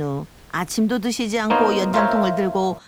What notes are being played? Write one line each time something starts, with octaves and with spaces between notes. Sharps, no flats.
A#3 B3 D#4 A#4 C5 C#5
F4 A#4 C5 C#5 E5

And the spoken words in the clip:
후 아침도 드시지 않고 연장통을 들고